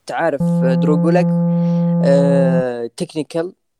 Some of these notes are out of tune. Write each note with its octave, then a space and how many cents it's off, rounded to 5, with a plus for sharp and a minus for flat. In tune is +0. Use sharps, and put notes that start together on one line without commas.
F3 -35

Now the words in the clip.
تعرف دروجولك آه technical